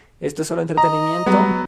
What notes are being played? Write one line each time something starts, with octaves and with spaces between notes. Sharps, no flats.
D#5 A#5
F#3 G3 B3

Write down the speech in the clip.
Esto es solo entretenimiento,